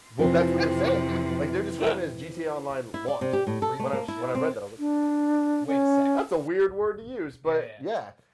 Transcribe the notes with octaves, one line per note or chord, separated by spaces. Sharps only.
F2 C3 E3 F3 C4
E4
D5
C3
G4
A2
A4
A3
A#3
E4
C4
D4
C#4